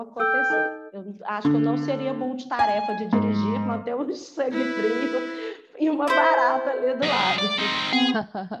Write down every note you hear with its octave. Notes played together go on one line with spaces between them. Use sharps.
A4 G5 E6
D#4 A4 D#5
D3
G#5
G#2
E4 B4
E4 C5
F#2 G#4
D5
C4 D#4
B3 C4 G#4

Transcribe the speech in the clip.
acontecer. Eu acho que eu não seria multitarefa de dirigir, manter um sangue frio e uma barata ali do lado.